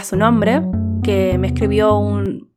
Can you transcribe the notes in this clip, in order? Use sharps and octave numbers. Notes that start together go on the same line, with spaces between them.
G2 E3
F#3
F#2 A3
B3
E2 C3 B3
C4
G2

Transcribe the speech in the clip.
su nombre, que me escribió un,